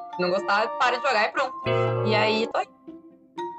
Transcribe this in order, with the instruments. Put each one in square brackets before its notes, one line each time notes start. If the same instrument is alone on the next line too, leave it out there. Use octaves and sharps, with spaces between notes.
[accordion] D5 A#5
[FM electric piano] A#2 [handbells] F#4 A#4 C5 [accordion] E5 G5
[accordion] C#4 D4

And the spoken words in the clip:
Se não gostar, para de jogar e pronto. E aí tô aí.